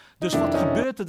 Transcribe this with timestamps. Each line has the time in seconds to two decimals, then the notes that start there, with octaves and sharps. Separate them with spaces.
0.22 D#4
0.33 F2 C3 D#3 D4 E4
0.54 C#4 D#4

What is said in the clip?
Dus wat gebeurt er?